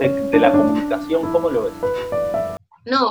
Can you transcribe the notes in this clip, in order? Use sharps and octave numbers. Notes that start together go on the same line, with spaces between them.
C#4
D4
C#4
D4
E4
B4
D5
E5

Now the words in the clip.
de, de la comunicación? ¿Cómo lo ves? No,